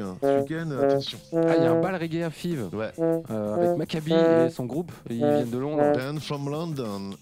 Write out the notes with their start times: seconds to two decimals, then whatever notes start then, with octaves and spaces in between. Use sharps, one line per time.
0.23 C#3
0.79 C#3
1.34 E3
2.99 E3
3.55 F3
4.10 E3
5.21 D3
5.76 D3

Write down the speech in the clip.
hein. Ce week-end, attention. Ah, il y a un bal reggae à Fives. Ouais. Euh, avec Maccabi et son groupe. Ils viennent de Londres. Band from London.